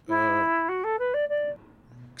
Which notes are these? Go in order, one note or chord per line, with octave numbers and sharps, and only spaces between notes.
E4
F#4
A4
B4
D5
D5